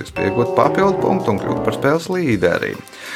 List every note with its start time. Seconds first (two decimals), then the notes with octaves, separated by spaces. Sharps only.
0.16 F#3 F#4 G4 E7
0.64 D#2 D#3
0.99 B2 D#3 E3
1.43 B2 G#3 A3 B3 C#4 D4